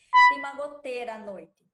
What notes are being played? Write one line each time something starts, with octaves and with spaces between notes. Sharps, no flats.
B5